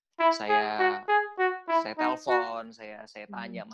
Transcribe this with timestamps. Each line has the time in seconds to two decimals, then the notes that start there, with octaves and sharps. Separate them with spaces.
0.20 E4
0.49 G#4
0.79 F#4
1.08 G#4
1.39 F#4
1.68 E4
1.98 D#4
2.29 F#4